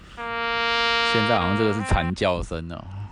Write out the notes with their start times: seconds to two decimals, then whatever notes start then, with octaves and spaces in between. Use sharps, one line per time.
0.19 A#3
1.39 A#3
1.80 C4